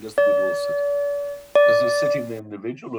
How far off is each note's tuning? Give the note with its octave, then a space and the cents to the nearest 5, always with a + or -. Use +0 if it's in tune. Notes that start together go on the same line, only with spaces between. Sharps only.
D5 -40
D5 -15